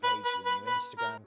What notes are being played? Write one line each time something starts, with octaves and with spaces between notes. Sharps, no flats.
B4
B4
B4
B4
A#4